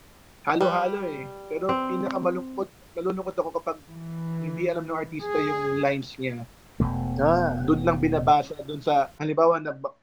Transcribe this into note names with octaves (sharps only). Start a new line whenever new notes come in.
G3 B4
C4
E3
G#4
E1 C#2 B2 A3